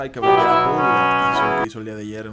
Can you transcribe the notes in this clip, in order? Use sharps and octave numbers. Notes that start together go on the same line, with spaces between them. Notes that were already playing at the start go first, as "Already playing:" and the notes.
B2 F#3 B3 G4
E4
E4
C#4
C#3 F#3 B3 E4